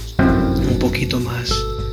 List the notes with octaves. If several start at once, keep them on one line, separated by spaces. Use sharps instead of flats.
F1 F#2 C4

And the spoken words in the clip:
poquito más